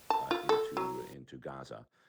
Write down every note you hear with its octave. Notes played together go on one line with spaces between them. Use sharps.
A5
F4
A4
F#3